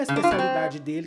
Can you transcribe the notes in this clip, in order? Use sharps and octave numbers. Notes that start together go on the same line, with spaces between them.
C#3
D4
F4
B2
C4